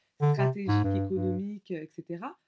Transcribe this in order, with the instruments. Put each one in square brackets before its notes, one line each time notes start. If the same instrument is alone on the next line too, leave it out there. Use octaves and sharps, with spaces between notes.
[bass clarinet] D3
C3
G#2
G2
G2